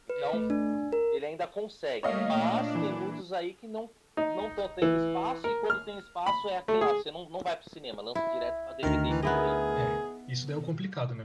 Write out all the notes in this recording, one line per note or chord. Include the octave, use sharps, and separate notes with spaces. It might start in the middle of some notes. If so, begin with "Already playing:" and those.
B4
A3
D4
A#4
G3 A3 A#3 C#5 D#5 F5
A#2 D4
E3
D#4
E3
A#4
F6
B5
A3
G#4
E4
D2 D#3 A#4 F6
E3
B3 E4 G#4 D#5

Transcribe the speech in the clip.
Então, é, então. Ele ainda consegue. Mas tem muitos aí que não não estão tendo espaço, e quando tem espaço é aquele lá, você não, não vai pro cinema, lança direto para DVD e Blu-ray. É, isso daí é o complicado, né?